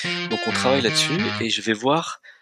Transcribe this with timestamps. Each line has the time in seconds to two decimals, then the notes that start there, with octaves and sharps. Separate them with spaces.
0.05 F3
0.31 F4
0.51 G2
0.88 D#3
1.19 G#2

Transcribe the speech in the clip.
Donc on travaille là-dessus et je vais voir